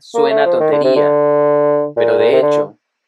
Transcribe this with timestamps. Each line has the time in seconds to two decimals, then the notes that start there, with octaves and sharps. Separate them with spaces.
0.15 A#3
0.30 A3
0.46 F3
0.60 D#3
0.72 D3
0.84 C3
0.95 D3
1.97 A#2
2.19 A#2
2.32 C3
2.42 D3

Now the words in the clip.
suena a tontería, pero de hecho,